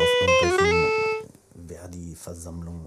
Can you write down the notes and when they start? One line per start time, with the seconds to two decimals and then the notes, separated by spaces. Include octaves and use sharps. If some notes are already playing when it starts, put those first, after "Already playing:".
Already playing: B4
0.27 C5
0.44 F4
0.51 F#4
0.58 G4
0.65 G#4
0.72 A4